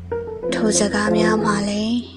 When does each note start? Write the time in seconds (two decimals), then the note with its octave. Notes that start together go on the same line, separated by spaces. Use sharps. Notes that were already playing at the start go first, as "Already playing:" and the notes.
0.12 A#4
0.27 A4
0.43 F3 B4
0.53 C5
0.64 B4
0.75 C5
0.91 B4
1.07 F3 C5
1.18 B4
1.29 A4
1.38 E3 G#4